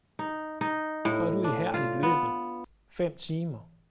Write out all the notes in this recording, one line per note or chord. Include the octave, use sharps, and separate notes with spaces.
D#4
D#4
A2
D4
F4
B3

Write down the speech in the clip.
så er du ihærdigt løbet 5 timer